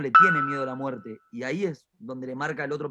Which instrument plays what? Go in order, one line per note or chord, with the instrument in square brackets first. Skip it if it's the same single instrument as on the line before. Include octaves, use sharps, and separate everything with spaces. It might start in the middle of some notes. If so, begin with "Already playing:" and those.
[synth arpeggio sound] E6 F#6